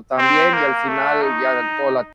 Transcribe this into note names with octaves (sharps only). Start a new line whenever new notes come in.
C4
A#3
A3
D#4